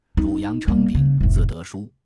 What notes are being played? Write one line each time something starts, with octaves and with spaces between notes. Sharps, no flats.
D#4
G3 A#3
C#3
F1 A2